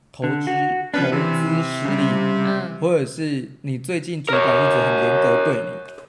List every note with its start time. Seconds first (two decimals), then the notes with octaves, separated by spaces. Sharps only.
0.24 D3
0.47 F#4
0.94 F3 B3 C#4 D4 B4
1.12 C3 E3
1.85 C#3 G3
4.29 A#4 C#5